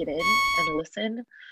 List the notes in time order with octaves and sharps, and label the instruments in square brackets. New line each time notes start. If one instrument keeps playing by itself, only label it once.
[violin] C#6